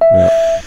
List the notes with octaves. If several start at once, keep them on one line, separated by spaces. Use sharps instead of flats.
E5